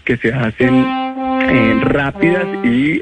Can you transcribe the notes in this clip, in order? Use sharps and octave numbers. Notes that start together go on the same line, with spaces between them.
C4
C4
G3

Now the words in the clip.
que se hacen rápidas y